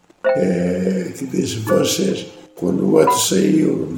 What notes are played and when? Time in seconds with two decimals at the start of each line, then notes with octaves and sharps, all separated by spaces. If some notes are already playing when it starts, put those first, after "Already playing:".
0.24 C5 E5 G5
1.67 D#4 G#4 C5
3.07 F#5 B5